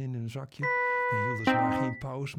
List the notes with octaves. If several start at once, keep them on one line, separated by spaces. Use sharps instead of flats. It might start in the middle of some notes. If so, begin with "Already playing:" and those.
B4 B6
C4 D#4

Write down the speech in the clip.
in hun zakje. Dan hielden ze maar geen pauze,